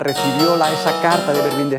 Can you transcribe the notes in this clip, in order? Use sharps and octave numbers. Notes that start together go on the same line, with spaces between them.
F#5
F#3 A#3 D#4
F5
D#3 E5
F#3 A#3 D#4
E3 D#5
G3 C4 F4
E3 D5
A4